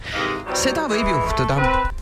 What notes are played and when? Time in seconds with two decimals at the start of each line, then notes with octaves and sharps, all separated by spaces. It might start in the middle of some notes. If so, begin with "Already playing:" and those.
0.13 G#2 C3 D#3 E3 D#5 F5
0.45 C3 E3 F#3 G3
0.89 E3 G#3 E4
1.26 A3
1.56 C4 B4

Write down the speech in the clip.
seda võib juhtuda